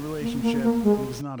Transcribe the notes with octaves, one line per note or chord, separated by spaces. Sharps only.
A#3
A#3
A#3
G#3